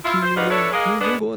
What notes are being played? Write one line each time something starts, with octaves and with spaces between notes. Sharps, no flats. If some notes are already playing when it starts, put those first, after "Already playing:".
E4 F4
C5
G#2 B2 G3 B3 D#4 F4
D4 E4 A4 B4 C#5
G#3 A#3 G#4
G#3 B3 D4